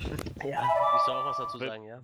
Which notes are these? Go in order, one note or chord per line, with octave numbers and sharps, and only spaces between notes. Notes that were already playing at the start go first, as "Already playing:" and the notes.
G#5
B5
E5
D5
D6